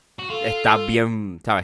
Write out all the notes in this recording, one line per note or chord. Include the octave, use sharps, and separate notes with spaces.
F#4
F4 A4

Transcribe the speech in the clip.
está bien, ¿sabes?